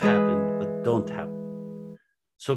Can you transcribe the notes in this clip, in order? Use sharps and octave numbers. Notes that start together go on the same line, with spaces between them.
E3 G#3 G#4 B4